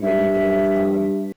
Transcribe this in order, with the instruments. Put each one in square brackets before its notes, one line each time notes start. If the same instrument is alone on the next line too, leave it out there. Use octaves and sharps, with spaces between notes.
[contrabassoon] G2 [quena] E5